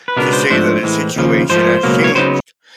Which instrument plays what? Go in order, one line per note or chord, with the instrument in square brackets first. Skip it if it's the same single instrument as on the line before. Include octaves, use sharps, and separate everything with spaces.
[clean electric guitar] B4
C#2 B2 G#3 B3 D4 A#4
C5
G#2 F3 A3 D4 C5
A2 E3 G#3
D#2 C#3 F3
G#2 F3 A3 C5
C#2 B2 F#3 A#3
C#5
C#3 F#3 B3 D#4 C5